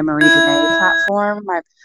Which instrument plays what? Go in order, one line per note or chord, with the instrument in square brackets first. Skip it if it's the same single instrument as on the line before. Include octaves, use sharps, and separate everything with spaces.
[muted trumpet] E4 [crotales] G#6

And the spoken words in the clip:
marie denee platform my